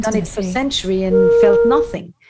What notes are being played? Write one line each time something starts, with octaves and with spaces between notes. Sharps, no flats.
A#4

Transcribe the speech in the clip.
done it for century and felt nothing.